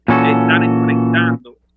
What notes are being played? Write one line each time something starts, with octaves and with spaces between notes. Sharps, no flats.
A#2 E3 C#4 F#4 A4